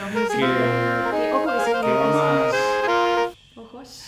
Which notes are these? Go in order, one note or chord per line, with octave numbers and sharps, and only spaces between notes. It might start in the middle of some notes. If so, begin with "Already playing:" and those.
A#4
G#4
C4 F4
A#4
D#4 G#4
C5 F5
G#4
A#4
C5
A#4 D#5
G#4 C5
G#4
F4 A#4
A#4